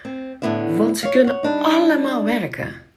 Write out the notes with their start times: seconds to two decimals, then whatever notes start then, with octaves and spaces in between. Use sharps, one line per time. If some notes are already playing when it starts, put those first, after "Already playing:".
0.05 C4
0.42 A2 D3 G#3 B3 E4 E5
1.03 C#5 F5
1.24 C#5 F#5
1.43 G3 D4 D#4